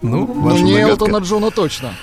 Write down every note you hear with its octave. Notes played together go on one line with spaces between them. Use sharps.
F4
A#3
C#4
B3
D4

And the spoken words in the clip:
Ну, Ну, ваша не догадка. Элтона Джона точно.